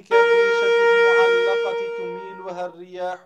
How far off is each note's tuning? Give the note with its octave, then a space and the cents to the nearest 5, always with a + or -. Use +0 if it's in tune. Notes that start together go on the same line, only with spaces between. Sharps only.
A#4 +5